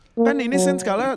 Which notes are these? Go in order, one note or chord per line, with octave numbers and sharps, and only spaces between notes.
A#3
F#3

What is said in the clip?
kan ini Saints skala